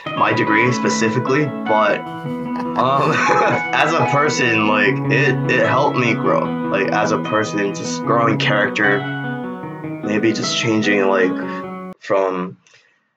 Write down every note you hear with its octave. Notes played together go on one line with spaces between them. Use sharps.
D#3 D#5
C#5
D#3 B4
C#4 B4
C#5
A3 B4
D#3 B4
D#3
C#4 E5
A3
B3 F#5
E3
E3
B3
B3
E3
E3
B3
B3 G#5
E3
F#5
E3
E5
B3
G#5
B3 F#5
E3
E3
B3
C#3
C#3
B3
E3
C#3 E5
C#3
B3
E3
B3
E3
E3
B3
B3 D#5
E3
E3
B3
C#3
C#3
B3
F#3
C#3 F#5
E5
C#3 F#5
B3
F#3
D#3
D#3
B3
G#3
D#3 E5
D#3
B3
G#3
C#4
F#3
F#3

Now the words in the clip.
my degree specifically, but um, as a person, like it it helped me grow. Like as a person, just growing character, maybe just changing like from